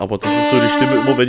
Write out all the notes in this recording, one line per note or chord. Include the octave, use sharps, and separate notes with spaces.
D4